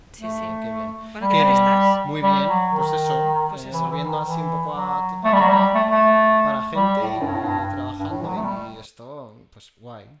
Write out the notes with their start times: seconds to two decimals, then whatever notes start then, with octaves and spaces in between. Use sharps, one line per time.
0.21 A3
1.22 G3
2.23 G3
2.48 F#3
2.73 D#3
3.74 E3
3.91 E3
4.07 D#3
4.25 E3
4.74 F#3
5.25 A3
5.33 G3
5.41 F#3
5.48 G3
5.75 A3
5.91 A3
6.76 G3
7.01 A2
7.21 F#2
7.26 G2
7.35 A2
7.43 G2
7.59 G2
7.77 G2
7.99 G2
8.10 A2
8.22 E3
8.27 F#3
8.37 A3
8.44 G3